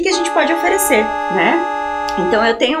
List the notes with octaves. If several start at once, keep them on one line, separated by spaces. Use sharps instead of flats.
D4 G#4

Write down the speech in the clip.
que a gente pode oferecer, né? Então eu tenho